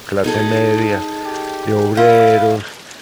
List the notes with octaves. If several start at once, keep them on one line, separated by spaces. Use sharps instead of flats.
D#4 G#4 A4
G4
E4 F4 F5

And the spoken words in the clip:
clase media, de obreros,